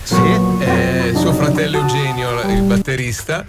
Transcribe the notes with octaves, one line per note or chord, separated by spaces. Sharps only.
A#1 A#2 F#3 B3 F#4 C#6
F2 F#3 C4 A#6
F2 C3 F#3 D4 D#4
F#4 A5 D#6
G3